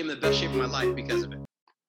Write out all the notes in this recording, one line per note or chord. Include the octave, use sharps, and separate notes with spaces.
C#2 C#3 G#4
G4
F#4
F4